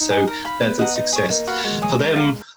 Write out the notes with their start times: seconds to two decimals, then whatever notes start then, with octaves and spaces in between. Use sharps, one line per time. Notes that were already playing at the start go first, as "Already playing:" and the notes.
Already playing: D#4
0.10 G#4 D#5 G#5
0.27 A#4
0.45 F5 B5
0.62 B3 B4
0.79 D#5 F#5 A#5
0.96 D#4
1.13 G#4 C#5
1.30 A#3 D#4
1.47 F#4 B4 F5
1.64 G#3 F#4
1.82 C#5 G#5 D#6
1.99 A#4
2.16 F5 A#5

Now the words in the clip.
So that's a success for them.